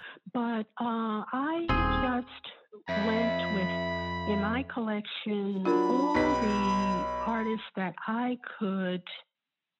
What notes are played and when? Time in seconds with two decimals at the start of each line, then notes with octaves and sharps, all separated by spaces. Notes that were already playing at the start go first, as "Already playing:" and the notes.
1.69 D#1 C4 G#4
2.89 F2 E5 B5
5.65 F#3 D4 F4 A#4 B5
6.15 B1 G4 B4 B6